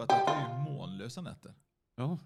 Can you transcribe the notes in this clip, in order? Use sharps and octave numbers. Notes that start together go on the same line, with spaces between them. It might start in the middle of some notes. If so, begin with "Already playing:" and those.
G4
F4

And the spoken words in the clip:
att det är ju månlösa nätter. ja,